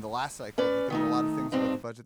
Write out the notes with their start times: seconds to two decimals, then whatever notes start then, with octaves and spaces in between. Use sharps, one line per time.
0.58 C#4 B4 D5
0.90 D#3 A3 D#4
1.52 G2 C4 D4 D#4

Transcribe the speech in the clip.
the last cycle that there were a lot of things about the budget